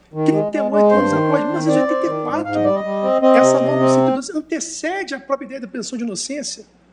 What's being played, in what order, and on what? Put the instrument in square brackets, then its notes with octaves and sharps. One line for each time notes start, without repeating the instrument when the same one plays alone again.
[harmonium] D#3
G#3
G#3
G#3
G2 C5
D#3
D4
D#3
C4 D5
C4
D#3
G#2
G#2 F5
D#5
G3 D5
D#5
G3
C4
C4 D#5
C3
C3
C4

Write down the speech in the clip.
38 anos após, 1984, essa norma do 112 antecede a própria ideia da presunção de inocência.